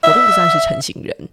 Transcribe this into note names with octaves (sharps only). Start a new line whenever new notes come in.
E5